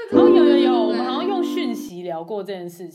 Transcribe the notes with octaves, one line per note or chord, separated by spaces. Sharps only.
B3 D4 F4